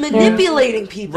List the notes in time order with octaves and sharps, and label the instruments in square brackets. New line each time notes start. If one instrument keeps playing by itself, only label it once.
[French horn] A3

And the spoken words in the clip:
manipulating people.